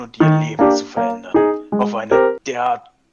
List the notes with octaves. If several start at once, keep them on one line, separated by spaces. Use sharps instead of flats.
D#3
A#3 D4 G4
A#3
D#4 G#4
G#3
C4 G4 A#4